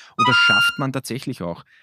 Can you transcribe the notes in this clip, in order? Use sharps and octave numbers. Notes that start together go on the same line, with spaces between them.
D#6
B5
F6